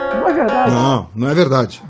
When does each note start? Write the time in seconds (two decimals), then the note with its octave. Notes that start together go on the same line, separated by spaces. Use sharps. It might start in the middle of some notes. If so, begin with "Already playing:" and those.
Already playing: F3 C#4
0.11 C3
0.30 C3
0.48 C3 C#4
0.67 A#3
0.76 D#4